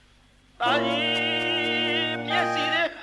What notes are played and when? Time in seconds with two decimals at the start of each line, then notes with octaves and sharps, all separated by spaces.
0.65 A#2 C#4 E4 F4
1.07 F#5
2.30 D#5 G5 G#5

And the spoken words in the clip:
သားကြီးမျက်စီတဲ့